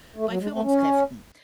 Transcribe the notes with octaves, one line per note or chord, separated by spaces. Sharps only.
A3
F#3
G#3
A3
C#4